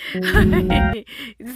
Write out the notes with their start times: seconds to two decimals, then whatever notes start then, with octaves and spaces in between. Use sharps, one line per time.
0.14 F#3
0.34 E2 G#2
0.70 E1 B1 F5 G5 A#5